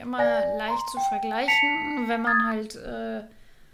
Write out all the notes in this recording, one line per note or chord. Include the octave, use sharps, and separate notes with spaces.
D5 G#5 A#6
A#5 C6
G5
A5 B6 C#7 F7
D#6 G#6 A6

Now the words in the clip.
immer leicht zu vergleichen, wenn man halt, äh,